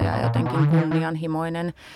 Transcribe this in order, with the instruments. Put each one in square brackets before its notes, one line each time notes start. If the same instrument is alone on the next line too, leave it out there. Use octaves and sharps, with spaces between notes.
[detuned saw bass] G2
A2
A#2
A#2
B2
C#3
D3
E3
D#3
E3